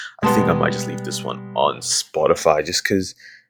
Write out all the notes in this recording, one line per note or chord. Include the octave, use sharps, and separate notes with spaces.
B2 G3 G#3 B3 A5 C6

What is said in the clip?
I think I might just leave this one on Spotify just cuz